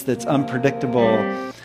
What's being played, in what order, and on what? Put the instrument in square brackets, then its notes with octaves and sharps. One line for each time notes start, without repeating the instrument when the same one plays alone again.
[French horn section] C3 F3 A#3
[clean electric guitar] G3 [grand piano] C4 [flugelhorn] G4